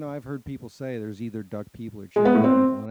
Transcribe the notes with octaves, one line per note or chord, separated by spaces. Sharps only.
G#3
B3
A2
C4